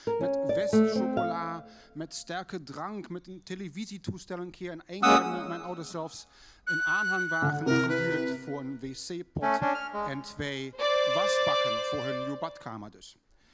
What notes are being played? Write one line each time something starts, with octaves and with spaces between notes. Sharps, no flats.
A#4
C#4
D5
A3
C4
F5
G#3 A#3 C#4 F#5 D#6 E6
F#6
D3
C3 E4 A#4
B4
A3 C#4
C#4 D4
F6
G#3
C5 D5